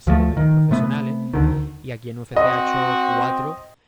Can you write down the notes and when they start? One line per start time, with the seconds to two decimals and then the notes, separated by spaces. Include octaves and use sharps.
0.07 D2 F3 G3 A3
0.37 D#3
0.71 C3 A3 B3
1.34 D2 D3 D#3
2.36 C4 F#4 D#5